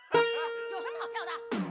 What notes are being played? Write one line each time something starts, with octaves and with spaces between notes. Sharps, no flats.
A#4